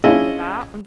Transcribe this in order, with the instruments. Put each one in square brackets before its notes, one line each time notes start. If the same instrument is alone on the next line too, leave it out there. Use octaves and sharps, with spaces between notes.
[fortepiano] C#4 D4 E4 F4 G#4 D#5